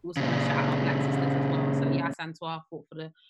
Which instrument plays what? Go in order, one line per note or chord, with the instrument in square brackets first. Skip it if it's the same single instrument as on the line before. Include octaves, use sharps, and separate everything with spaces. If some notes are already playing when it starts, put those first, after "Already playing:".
[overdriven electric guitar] A#2 C#3